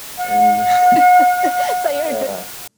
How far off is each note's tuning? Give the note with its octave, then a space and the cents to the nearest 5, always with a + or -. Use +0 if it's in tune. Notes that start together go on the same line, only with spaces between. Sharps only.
F#5 -40